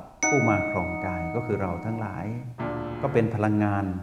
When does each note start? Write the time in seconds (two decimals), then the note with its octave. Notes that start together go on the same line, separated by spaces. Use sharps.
0.23 D#4 F#5 C#7
2.58 E1 D2 A#2 D4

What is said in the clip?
ผู้มาครองกายก็คือเราทั้งหลายก็เป็นพลังงาน